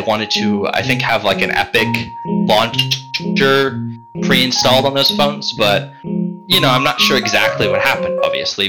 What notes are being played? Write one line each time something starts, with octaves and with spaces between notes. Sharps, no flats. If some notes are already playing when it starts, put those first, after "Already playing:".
Already playing: G#5
G#3
C3
F#3
A#2 A#5
F3 G#3
C3
F3 G#3
A#2
F3 G#3
G#5
A#2 A#5
G#3
C#3
F3 G#3
C#3 C6
C6
C#6
D#6
G#3 C#6
F5
C#5
C#3 D#5
C5
C#5
F#3 C5
C#5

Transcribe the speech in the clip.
wanted to, I think, have like an Epic launcher pre-installed on those phones, but you know, I'm not sure exactly what happened, obviously,